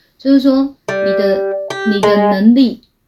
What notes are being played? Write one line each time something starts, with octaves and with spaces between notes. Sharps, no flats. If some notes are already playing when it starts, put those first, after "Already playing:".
G3
G4
G#3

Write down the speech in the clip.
就是说你的你的能力。